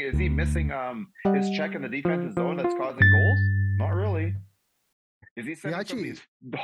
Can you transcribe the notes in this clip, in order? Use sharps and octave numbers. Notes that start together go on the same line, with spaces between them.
D2
G3 G4 D#5 F#5
F3
F3
F4
G2 A6